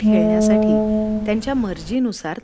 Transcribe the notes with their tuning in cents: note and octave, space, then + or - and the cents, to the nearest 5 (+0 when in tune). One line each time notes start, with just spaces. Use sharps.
A3 -45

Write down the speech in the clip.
खेळण्यासाठी त्यांच्या मर्जीनुसार